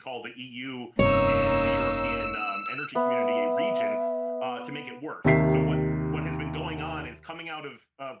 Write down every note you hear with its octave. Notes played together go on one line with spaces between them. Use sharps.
F1 G2 C3 A#3 C#4 D#4 C#5 E6
B3 E5
D#2 C3 D#3 E5 B6 C7